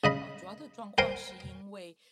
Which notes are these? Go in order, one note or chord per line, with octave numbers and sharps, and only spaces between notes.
C#3 D#5 B5
A#4 C5 G5 G#5 C6